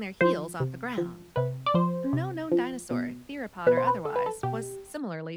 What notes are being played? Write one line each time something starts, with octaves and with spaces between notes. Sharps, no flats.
F3 C5
C3
F3
C3 B4
D5
F3 C5
C3
F3
B2
B2 B4
C5
B4
A4
B4
A4
B2 G4